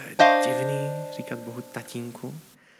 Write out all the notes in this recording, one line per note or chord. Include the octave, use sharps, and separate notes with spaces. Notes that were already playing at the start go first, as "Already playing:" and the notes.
D4 C5 D#5 F5